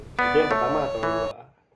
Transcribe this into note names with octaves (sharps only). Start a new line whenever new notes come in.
B3 D5
A3 C#5
E3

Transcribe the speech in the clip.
Hmm. itu yang pertama teman gua.